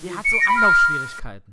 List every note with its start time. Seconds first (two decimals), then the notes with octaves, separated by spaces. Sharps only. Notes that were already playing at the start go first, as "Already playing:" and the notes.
0.25 C#7
0.33 D7
0.41 A#6
0.48 B5
0.56 F6